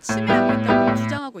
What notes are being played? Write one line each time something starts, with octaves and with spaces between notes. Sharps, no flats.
A2
G3 B3 E4 G4
A2
G3 B3 E4 G4
A2